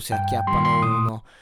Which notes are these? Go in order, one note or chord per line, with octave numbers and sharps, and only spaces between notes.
G2 G5
D#3 G3 C6
C6
A#2 D#6